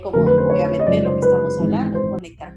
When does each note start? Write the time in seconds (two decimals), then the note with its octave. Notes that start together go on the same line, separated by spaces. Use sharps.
0.13 F2 D3 F#3 A3 A#4
0.26 B4
0.38 C5
0.50 C#5
0.80 D#5
0.86 F#2 C#3 F3 G#3 D5
1.05 C5
1.22 B4
1.59 G#1 G#2 E3 G#3
1.95 C5